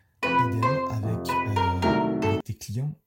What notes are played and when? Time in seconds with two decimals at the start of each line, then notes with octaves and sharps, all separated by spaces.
0.22 F2 C3 F3 B4
0.63 C5
1.03 F2 C3 F3
1.29 B4
1.56 A#4
1.82 C2 C3 D#3 F#3 A3 A#4
2.22 A4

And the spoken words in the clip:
Idem avec, euh, avec tes clients.